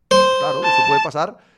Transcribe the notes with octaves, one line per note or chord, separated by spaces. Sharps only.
C5
A5